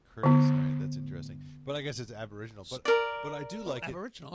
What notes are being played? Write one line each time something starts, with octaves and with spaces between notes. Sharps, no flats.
D3 B3
A#4 D5